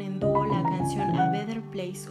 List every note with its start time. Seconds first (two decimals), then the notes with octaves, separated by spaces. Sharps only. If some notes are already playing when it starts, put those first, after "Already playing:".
0.21 C#2 D#5
0.35 B5
0.50 C#3 E3 B5
0.65 A#5
0.79 C#2 G#5
0.99 G#5
1.08 C#3 E3
1.18 F#5